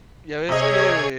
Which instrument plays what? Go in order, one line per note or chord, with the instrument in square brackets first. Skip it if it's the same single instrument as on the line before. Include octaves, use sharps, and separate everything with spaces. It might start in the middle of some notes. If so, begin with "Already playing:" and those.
[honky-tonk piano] C3 D#5 [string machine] G#4 C#5 G#6